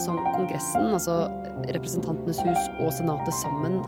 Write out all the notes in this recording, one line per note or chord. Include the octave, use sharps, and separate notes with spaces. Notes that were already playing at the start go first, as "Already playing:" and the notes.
Already playing: F2 F3 G5
C6
A#5
G5
D3 F5
D2 F5
G3
C3
D2
C2 G5
F5
G5
C3
C2 A#5
C6
A#5
C3